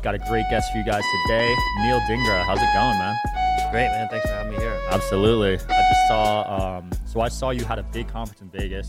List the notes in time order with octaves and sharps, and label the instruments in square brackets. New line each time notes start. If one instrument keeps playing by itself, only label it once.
[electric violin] F#5
B5
B5
G#5
B5
G#5
F#5
F#5
D#5
C#5
F#5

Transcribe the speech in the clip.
Got a great guest for you guys today. Neel Dhingra. How's it going, man? Great, man. Thanks for having me here. Absolutely. I just saw, um, so I saw you had a big conference in Vegas.